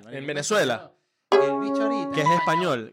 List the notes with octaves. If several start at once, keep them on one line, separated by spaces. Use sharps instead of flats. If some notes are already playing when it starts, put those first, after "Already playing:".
C#4 G4 G#4 E5
B5